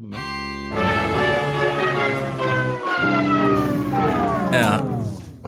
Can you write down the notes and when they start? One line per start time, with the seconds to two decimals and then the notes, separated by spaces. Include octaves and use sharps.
0.13 C#2 G4 C6
0.83 G#4 A4
3.01 C3 G3 D4 E4 G#4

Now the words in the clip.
Moment. Ja.